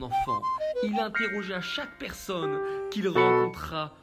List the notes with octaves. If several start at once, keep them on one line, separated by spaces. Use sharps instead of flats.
G5
C6
C6
D#5
B4
G5
F6 G6 A#6 C7 C#7
G4
B2 F#4 A4 A5 B5 C#7